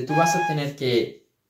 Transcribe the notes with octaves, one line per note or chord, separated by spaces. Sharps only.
G#5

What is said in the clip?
tú vas a tener que